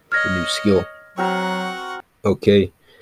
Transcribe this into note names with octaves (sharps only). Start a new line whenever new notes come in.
C#5 D#5 F6 G#6 A#6
F#3 C4 F#4 A#4 F#5 C#6